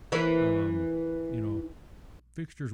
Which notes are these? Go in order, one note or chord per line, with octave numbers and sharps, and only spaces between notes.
E3 A#3 E4